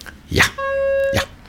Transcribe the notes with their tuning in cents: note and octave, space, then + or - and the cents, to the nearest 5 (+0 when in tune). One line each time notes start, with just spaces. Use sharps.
C#5 -25